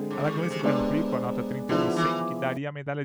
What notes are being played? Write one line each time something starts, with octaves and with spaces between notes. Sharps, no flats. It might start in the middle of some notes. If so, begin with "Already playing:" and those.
Already playing: D3 G#3 C4 G#4
G#2
A2
C3
C3
B2
C3 G#3 B3 D4 G#4 D5
D3 F3 B3 E4 G#4
E3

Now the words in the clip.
Ela ganhou esse Grand Prix com a nota 31 e 100, que daria a medalha